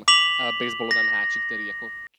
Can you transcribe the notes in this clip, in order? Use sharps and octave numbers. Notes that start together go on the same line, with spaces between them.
D6 B6 F7 F#7
A#6